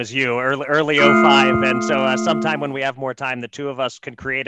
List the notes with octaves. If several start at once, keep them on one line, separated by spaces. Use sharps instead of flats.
A3 F4 D#6 F6 C7 C#7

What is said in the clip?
as you, early early 05. and so uh, sometime when we have more time, the two of us can create